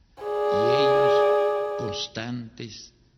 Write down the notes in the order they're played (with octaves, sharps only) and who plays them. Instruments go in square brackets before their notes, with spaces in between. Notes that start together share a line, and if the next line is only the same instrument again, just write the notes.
[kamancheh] G#4 D5